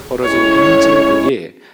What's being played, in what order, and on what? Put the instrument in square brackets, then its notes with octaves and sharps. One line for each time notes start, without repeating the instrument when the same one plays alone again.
[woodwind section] A2 G#3 C#4 E4 [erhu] C#5
[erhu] C#5